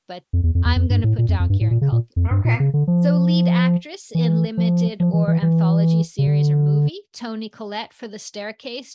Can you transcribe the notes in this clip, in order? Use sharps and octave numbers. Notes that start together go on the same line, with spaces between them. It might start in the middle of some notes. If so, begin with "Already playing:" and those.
F2
E2
F2
E2
F2
G2
A2
A#2
F2
F2
G2
A2
A#2
C#3
A#2
F2
G2
A#2
C#3
D3
F3
E3
F3
F3
E3
E3
E3
C#3
D3